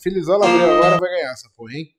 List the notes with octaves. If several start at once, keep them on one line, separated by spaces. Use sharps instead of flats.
F3 A#3 F4
D#5
E3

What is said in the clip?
Filizola abriu agora, vai ganhar essa porra, hein?